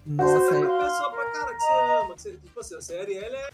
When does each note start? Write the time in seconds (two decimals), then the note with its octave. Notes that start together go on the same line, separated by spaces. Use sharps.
0.18 F#4 C5
0.66 F5 C6
1.12 A#4
1.58 D#5 A#5